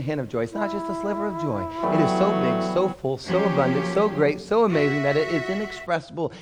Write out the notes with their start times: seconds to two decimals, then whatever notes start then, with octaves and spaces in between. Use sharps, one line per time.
0.52 E4
1.83 E3 F#3 G3 A3 B3
3.26 F3 F#3 A#3 C#4 G4
4.71 F#4 E5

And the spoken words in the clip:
hint of joy. It's not just a sliver of joy. It is so big, so full, so abundant, so great, so amazing that it is inexpressible